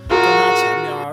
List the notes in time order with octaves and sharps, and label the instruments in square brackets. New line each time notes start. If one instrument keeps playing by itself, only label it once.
[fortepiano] F4 G#4 A#4 [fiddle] F#4